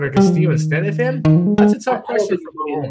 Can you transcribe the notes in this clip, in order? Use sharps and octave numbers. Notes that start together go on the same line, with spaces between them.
G3
F3
D#3
D#3
F3
G#3
G#3